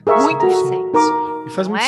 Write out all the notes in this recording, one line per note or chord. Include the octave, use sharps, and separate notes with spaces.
G#4 A#4 E5 F5 C#6
F#4 A4 A#5
D#4 A#4 A#5 D6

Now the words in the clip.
Muito sim, recente. Sim. E faz muito é?